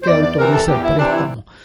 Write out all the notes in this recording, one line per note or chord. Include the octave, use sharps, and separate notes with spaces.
C5
E2 D5
D5
C3 E3 A#4
A4
E2 G4
E4
C3 E3 D4
E4